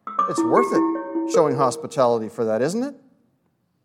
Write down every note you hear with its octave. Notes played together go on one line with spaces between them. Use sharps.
E6
C#5 D6
E4
G4
E4
C#5
E4
A#4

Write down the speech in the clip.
It's worth it showing hospitality for that, isn't it?